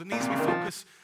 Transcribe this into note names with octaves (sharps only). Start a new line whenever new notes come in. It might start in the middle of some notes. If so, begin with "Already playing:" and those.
A#2
C3
C#3
D#3
F3